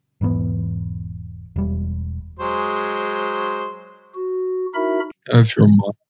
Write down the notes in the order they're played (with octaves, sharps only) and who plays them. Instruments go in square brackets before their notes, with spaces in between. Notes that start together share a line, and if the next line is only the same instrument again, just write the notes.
[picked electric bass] E1 G#2 E3 B3
E1 G3
[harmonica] F#3 G#3 C5
[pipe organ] F#4
D#4 E4 F#4 A#4 E5 B5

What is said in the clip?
If your mind